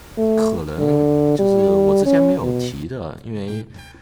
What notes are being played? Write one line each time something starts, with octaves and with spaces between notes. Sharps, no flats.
A3
D3
G3
C#4
B2